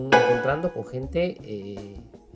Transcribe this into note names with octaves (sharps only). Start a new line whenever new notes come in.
B4 F#5 G#5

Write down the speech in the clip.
encontrando con gente, eh,